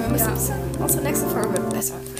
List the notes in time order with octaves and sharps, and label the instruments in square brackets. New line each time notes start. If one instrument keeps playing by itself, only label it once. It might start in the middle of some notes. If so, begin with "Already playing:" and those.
Already playing: [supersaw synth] E2 B2 G3 A#3
D#2 C#3 F3
A#2 F#3 A3 D4 F4